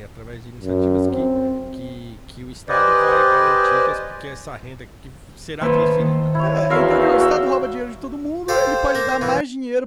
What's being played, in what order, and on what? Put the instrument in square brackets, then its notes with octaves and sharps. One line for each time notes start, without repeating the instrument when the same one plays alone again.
[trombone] F#2
C4
[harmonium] G4 B4 C5 D5 D#5 G#5
[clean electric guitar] D#3 A#3 B4 [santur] C5 E5 A5
[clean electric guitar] D#3
[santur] E4 C#5
[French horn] E2 [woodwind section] F#4 [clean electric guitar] A#4 [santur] E5 F5 C6
[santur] F#3 G5 E6
[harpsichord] G4 A4 F5 [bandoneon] C5
[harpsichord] A#3 A#4
B2 E3